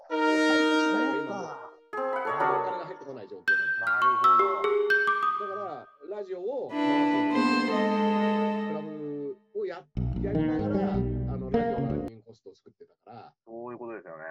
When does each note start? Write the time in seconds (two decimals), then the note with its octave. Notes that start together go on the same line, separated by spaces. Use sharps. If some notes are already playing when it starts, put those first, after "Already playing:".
0.10 D#4 A#4
1.93 C4 G#4
2.13 F#5 B5
2.25 A4 C#5 D#5
2.40 F#3 D4 A#4
3.48 G6
3.87 F6
4.02 C#6
4.24 E6
4.39 G4
4.64 G#4
4.90 G6
5.07 D6
5.23 D#6
6.72 D4 E4 B4
7.29 A#3 B3 C5
7.71 G#3 A4 D#5
9.97 B1
10.16 A#1
10.35 D#3
10.59 G#2
10.74 G3
10.94 B1
11.54 A#3
11.78 C#3
11.90 D2